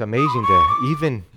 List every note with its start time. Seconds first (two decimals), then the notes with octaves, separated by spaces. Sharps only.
0.17 D#6
0.26 B5
0.34 C6
0.43 C#6
0.68 D6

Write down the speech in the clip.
amazing that even